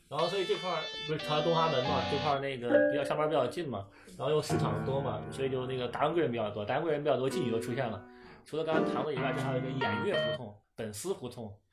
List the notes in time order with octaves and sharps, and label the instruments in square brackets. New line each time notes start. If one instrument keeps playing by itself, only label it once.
[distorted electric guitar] A4
[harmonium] B3 D5 [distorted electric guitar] G4
[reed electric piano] F#2 G#5 [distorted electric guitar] C4 F#4
[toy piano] D4 C5 D5
[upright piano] D#2 A2
[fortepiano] B3 F#4
D#3 F3 G3 A3 D4 G4
[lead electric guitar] D#2 C3
G#2 A#4
D2 D#5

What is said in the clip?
然后所以这块不是朝东华门嘛，这块那个比较上班比较近嘛，然后又市场多嘛，所以就那个达官贵人比较多，达官贵人比较多，妓女就出现了。除了刚刚堂子以外，这还有一个演乐胡同、本司胡同、